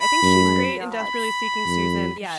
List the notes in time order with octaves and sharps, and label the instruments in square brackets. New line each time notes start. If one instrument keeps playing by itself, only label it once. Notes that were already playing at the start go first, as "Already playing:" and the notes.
Already playing: [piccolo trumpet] B5
[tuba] F#2
[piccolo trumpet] B5
[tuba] F2